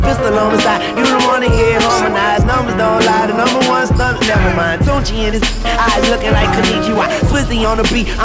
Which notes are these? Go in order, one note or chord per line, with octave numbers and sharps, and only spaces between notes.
A#3
C4
G#3
D#4
F4
A#4
G#4
C5
A#4
A#4
G#4
F#4
F4
C#4
F#3
F3
F#3
G#3
A#3
F3
F#3
A#3
C4
C#4
F#3
F#3
D#4